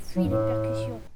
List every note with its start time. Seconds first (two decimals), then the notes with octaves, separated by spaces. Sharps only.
0.16 F#3
0.23 G2
0.31 A2